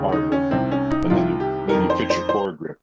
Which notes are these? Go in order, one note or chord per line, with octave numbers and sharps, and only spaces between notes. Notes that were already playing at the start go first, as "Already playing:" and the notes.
Already playing: D#2 C#3
D#4
C#4
C2 C3 D#3 C4
C#4
D#4
C2 C3 D#3 F4
G4
F2 D#3 A#4
C5
C5
C5